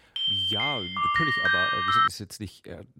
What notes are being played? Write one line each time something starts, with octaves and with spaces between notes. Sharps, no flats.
G7
C7
D6
A#6
G6
E6